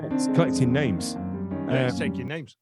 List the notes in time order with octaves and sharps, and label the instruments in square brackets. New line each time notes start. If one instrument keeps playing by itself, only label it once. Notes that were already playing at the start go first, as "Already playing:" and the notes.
Already playing: [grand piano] D#3
C3 C4 D4
G#3
F2
D#3
D#3
A#3
F#2
G3
D#3 C#4
A#3
F#2
G3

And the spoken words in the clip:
heads, collecting names. Yeah, Um, he's taking names.